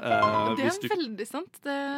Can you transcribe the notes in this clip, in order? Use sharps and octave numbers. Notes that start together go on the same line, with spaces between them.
F5
C6
B5